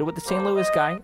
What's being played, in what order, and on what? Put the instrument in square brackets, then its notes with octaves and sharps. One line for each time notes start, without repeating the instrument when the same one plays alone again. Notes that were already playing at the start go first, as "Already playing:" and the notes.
Already playing: [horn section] A#4
D3 G3 A#3 C5
D#5